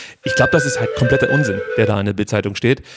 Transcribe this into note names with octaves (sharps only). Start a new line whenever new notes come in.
C5
B4
A4
D5
C5
C5
B4
A4
B4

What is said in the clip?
Ich glaube, das ist halt kompletter Unsinn, der da in der Bildzeitung steht.